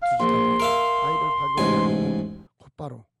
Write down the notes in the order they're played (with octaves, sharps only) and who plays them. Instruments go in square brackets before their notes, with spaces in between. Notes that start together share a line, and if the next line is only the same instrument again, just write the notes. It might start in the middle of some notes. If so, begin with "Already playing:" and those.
[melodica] F5
[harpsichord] A#1 [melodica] C6
[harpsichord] A#4 E5 F5
A1 G#2 G#5